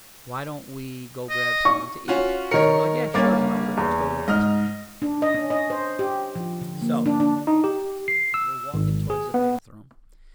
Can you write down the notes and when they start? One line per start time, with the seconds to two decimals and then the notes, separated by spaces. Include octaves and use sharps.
1.30 D#5
1.65 C#6
2.08 C#4 F4 F#4
2.51 D#3 A#4 C#5 C#7
3.14 G1 A#3 C#4 D6 A6
3.77 E2
4.28 G#2 D#5 F6
5.02 D4
5.22 D#5
5.34 C#4
5.50 D#5
5.70 C5
5.99 G4
6.35 F3
6.61 D3
6.82 A#3
7.06 D4
7.20 D4
7.47 D#4
7.64 G4
8.08 C7
8.34 E6
8.74 G#1
9.10 G#4
9.34 B3